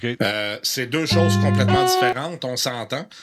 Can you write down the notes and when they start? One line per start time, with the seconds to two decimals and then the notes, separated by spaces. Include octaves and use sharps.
1.11 G#2 G3 F4
1.68 F#4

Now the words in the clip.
Euh, c'est deux choses complètement différentes, on s'entend.